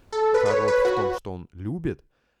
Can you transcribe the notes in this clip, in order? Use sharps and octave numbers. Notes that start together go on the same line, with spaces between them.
A4
B4
B4
C#5
B4
F#4